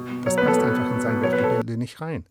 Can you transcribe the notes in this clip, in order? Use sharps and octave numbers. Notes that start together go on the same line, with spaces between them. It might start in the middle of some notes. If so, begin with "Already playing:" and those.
Already playing: B2
B2
F#3 C#5
B4
B3
A4
B2
B2
B2
B2
F#3 C#5
B4
A4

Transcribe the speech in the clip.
Das passt einfach in sein Weltgebilde nicht rein.